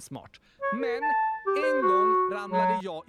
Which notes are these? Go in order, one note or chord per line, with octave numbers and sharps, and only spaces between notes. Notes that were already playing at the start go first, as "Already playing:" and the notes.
C#5
A#4
A5
G4
C5
F#4
F#3